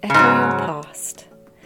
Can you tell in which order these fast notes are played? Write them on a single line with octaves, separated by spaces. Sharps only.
C#3 G#2 F#3